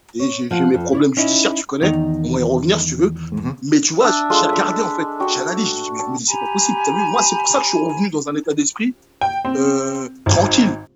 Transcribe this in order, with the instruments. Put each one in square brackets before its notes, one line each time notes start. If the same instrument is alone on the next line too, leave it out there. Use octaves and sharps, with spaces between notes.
[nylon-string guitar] C#5
F3 F#5
F2
E4 C#5 D5
[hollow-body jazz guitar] C#4 D#4 E4
E2 D#3 D#4
[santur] D4 E5
G#3 F4 A4 A5
E5 B5
F#4 G5 D6
A5
[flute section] G4 G#5 A#5 B5
[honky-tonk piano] G5
C4
G#1